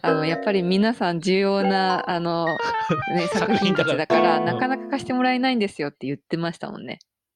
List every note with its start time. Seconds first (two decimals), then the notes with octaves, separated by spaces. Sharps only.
0.07 C#4 F#4 A#4 B4 C#5 D5
0.29 E5 F5
1.60 D4 B4 G5
1.90 C6
2.47 A#6
2.59 A#4
2.74 A4
2.89 D#5
3.02 G5
3.19 D5
3.32 A4
3.50 G5
3.62 G4
3.75 F6
4.10 A3 B3 F4 C#6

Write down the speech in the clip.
あの、やっぱり皆さん重要な、あの、ね、 作品たちだから、ん。なかなか貸してもらえないんですよって言ってましたもんね。